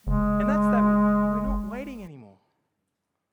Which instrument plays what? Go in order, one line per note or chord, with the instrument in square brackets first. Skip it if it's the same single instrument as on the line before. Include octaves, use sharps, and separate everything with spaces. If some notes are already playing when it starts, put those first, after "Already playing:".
[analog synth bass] F#1 [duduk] G#3